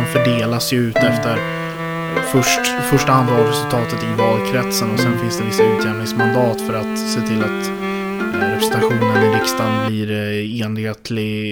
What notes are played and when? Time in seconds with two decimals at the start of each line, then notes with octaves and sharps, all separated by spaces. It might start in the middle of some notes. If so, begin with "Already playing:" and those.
Already playing: E3
0.15 D5
0.95 D3 E5
1.36 E3 C5
1.76 E3
2.16 C4 C5
2.26 E5
2.36 F5
2.47 F5
2.56 B3 C5
2.97 D3
3.28 B4
3.37 A4
3.77 E3
4.18 G3 B4
4.98 F3 C5
5.38 G3
5.58 A4
5.79 A3 F4
6.19 G4
6.59 A3
7.40 G3 F4
7.80 G3
8.20 A3 F4
8.33 F4
8.41 G4
8.61 A4
8.71 G4
8.81 A4
8.90 C5
9.01 C4 B4
9.15 G4
9.21 A4
9.33 G4
9.41 C4 F4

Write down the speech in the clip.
och de fördelas ju ut Mm. efter eh, först, första handvalresultatet i valkretsen och sen Mm. finns det vissa utjämningsmandat för att se till att eh, representationen i riksdagen blir eh, enhetlig,